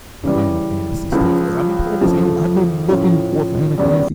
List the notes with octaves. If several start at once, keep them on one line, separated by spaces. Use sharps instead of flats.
C#3 E3 G3
C#2 C#3 F3
F2 C#3 F3 A3
A2 F3 C#4 F4
E2 C#3 G3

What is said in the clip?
the Final Fantasy stuff. Because I've been playing this game, I've been looking for Final Fantasy